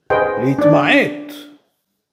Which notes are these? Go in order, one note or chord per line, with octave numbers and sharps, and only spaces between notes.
G#4 B4 C5 D#5 G5
D4 D5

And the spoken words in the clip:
להתמעט.